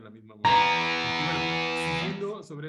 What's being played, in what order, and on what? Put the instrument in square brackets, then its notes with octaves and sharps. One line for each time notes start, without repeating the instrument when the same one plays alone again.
[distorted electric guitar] E3 B3 [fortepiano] A#5